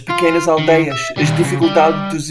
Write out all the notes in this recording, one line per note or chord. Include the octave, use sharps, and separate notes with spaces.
F4
D#3
E5
D#3 G3
C#3
G3